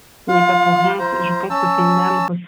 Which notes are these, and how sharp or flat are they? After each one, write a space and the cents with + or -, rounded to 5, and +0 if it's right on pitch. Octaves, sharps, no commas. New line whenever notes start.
F4 +0 F5 +40
F4 -35 C5 +0 A#5 +25
C#4 +15 A5 +20 E6 +0